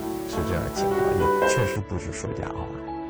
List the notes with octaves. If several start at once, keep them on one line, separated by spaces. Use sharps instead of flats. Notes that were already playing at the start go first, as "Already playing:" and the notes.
Already playing: A2 F#3
A3
G3 G4
F#4
G4
G3 B4
C5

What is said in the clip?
是这样情况，也确实不是说假话。